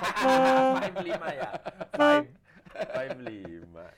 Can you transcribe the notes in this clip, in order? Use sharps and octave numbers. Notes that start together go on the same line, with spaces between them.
C4
D4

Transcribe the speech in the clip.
Vibe lima ya. Vibe Vibe lima.